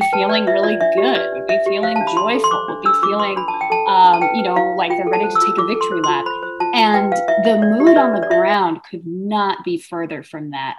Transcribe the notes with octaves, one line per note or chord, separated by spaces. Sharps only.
G5
B4 A5
B4 D5
F4 E5
F4 D5
D4 E5
G4
B4 D5
D4
D4 E5
G4
C5 F5
A5
D4
B5
D4 C6
A4
C6
C5 D6
D4
D4 E6
F4 D6
B4 C6
D4 B5
A5
D4
G5
A4 A5
C5
D4
A5
B4 G5
B4
E4 F5
E4
F4 G5
A4
A5
C5
E6
F4
F4 D6
A4
C6
C5
F4 C6
C5 B5
C5
F4 A5
F4
B4 G5
B4 F5
E4 E5
E4 E5
D4 D5
G4
E5
B4 D5
D4
D5
F4 E5